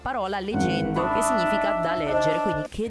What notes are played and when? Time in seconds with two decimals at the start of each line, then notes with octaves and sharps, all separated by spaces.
0.54 G#1 F#5
0.96 D4 E5 B5 C#6 D#6
1.43 D#4
2.06 D4 C5 D#5 E6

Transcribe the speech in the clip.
parola leggendo, che significa da leggere, quindi che